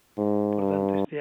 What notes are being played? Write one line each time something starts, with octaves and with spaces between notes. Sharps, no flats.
G#2
G2